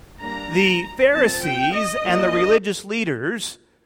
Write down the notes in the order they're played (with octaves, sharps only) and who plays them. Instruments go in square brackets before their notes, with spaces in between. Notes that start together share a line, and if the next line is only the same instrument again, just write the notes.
[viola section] G3 A#3 D4 A#5
F3 C4 A5
G5
D#5
F3 A#3 D4